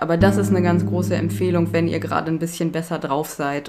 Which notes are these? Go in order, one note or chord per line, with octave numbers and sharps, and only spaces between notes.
G#2 G3